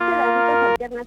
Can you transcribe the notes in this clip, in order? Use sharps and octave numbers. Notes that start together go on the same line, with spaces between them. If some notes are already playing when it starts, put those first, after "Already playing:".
Already playing: A#3 F4
A#4